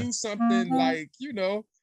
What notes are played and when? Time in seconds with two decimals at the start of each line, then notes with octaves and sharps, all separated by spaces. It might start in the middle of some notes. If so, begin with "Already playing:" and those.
0.39 A#3
0.69 C4